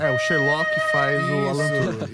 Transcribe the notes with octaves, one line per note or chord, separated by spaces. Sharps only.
D#5
D#5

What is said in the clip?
É, o Sherlock faz Isso, o Alan Turing.